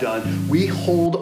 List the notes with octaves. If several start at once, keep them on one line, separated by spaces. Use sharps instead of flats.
G#2 D#3 F#3 C#4